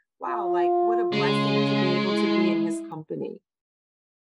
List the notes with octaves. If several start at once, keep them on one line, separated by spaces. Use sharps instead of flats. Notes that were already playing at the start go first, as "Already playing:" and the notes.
F4
C#3 G#3
E4